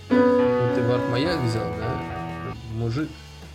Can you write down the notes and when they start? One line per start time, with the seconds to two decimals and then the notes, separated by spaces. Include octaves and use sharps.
0.10 B3 C#4
0.39 B2
0.68 C#4
0.96 C#4
1.25 E2
1.53 E2
1.82 E2
2.10 E2